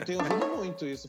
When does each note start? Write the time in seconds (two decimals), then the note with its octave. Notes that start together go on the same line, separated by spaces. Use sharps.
0.19 D4
0.31 A3
0.42 C#5